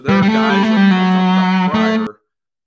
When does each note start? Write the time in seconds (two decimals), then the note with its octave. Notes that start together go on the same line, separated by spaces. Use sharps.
0.09 G3
0.22 G3
0.29 A3
0.50 G3
0.63 A3
0.77 G3
0.91 F#3
1.74 A3